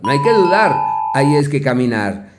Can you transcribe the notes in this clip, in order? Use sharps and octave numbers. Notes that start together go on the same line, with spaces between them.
B5
A5
A5
G#5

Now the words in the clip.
No hay que dudar, ahí es que caminar.